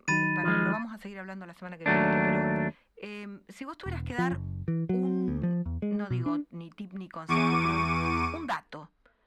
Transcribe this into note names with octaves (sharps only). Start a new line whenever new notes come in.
D#3 F#3 D#4 B5 A6 D#7
F3 G#3
D#2 F#3 A3 D4
E1
F3
F#1
E3
F#3
D2
F3
E2
G#3
B2
D4
E2 C#6 D6 D#7